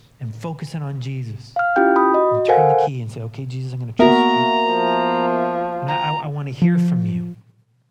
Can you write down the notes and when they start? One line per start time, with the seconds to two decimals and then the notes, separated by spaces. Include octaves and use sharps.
1.56 F5 F6
1.76 C#4 E4 F4 G4 G5 G6
1.96 B5 D#6
2.14 F#4 D#5
2.48 A4 A#4 C5 F5 F#5 G#5
3.99 A#3 B3 F#4 A#4 E5 A#5
4.71 F3
5.87 A#5
6.62 F3